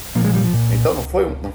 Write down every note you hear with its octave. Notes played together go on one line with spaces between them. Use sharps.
A#2 F3 A#3
G#3
G3
F3
A#2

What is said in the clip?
Então não foi um,